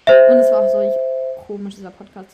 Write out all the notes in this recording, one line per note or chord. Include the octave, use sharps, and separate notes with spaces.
C5 E5